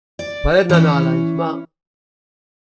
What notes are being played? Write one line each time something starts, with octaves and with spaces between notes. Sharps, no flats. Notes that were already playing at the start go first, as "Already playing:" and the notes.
D5
E3 C#4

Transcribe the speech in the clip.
פרד נא מעליי, שמע,